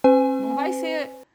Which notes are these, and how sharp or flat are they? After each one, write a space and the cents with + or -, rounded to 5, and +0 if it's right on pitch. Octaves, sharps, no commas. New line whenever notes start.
C4 +45 C5 -45 G#5 +0